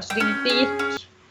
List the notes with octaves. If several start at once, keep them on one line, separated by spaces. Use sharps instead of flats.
G5
C#4
G#4
C#4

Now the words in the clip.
Så det, det gick.